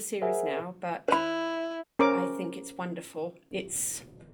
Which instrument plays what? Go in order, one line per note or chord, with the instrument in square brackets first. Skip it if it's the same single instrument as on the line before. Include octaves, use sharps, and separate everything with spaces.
[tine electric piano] G#4 A#4 C5 E5 F#5 G#5
[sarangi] E4 [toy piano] C5 B5
[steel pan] C#4 A#4 C5 D6